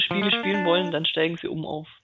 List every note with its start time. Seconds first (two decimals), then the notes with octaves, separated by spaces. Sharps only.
0.11 F3
0.22 G#3
0.32 A#3
0.43 D4
0.54 D4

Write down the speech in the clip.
Spiele spielen wollen, dann steigen sie um auf